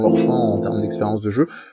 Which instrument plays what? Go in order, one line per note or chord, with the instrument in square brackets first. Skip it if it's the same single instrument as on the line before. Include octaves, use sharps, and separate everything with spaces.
[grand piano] E3 A3 C4 F4 A#4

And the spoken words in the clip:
leur sein en termes d'expérience de jeu.